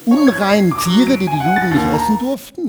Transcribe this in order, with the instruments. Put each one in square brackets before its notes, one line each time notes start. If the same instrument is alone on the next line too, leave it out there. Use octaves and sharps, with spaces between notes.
[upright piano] C#5
G#6
C7
D6
F#3
D7
G#5
F#5
A6
D#2
A#5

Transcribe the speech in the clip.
unreinen Tiere, die die Juden nicht essen durften.